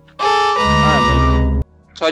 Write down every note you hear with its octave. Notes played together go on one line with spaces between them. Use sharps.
G#4 A4 D6
D2 G#3 B4 A#5
C#2 C3 G#3